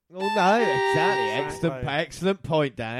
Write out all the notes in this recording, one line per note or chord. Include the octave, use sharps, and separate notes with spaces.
A5
G4 A#5